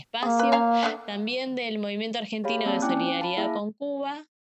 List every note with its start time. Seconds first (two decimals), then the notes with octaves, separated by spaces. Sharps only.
0.23 A#3 G#4
0.39 B4
0.52 C#5 F5 A#5
0.83 A3 B3 D4
2.44 G4 G#4 C#5 F5 B5
2.66 A#3 C4 D5 A5
2.82 C#4 E4 G5 G#5 D6 F#6
3.19 F5 A5 B5
3.37 A#3 E4 G#4 E5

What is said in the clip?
espacio, también del Movimiento Argentino de Solidaridad con Cuba,